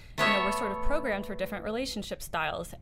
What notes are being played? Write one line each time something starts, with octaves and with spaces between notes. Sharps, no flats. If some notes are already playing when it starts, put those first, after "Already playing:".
A3 B3 C#5 E5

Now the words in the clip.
you know, we're sort of programmed for different relationship styles.